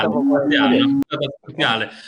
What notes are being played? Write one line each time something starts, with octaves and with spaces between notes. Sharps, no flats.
A3
B3
C#4
D4
C#4
B3
C#4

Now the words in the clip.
una puntata spaziale.